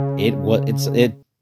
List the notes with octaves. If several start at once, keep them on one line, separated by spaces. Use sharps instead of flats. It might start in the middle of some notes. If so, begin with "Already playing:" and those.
Already playing: C#3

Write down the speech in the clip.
it was it's it